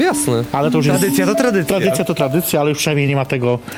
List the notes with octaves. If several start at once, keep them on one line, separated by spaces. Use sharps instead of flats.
D4
B3
C4
C#4
E5
E5
E5